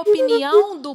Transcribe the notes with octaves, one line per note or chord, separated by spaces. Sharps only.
G#4
C5
A#4
G#4